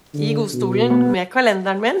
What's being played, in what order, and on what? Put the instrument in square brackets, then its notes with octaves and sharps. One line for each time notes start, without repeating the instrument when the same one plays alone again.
[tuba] D3
B2
[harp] B3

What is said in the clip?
i godstolen med kalenderen min.